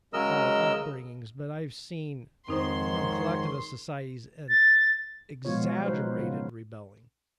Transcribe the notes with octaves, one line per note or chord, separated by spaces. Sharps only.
C#3 F#3 G#3 A#4 D#5 E6
F2 G#2 D#3 C4 D#4 C5 C#5 C6
A6
B2 F3 G#3 B3 F4 C#5
F#3 D#4 B4 C5
C#3 F4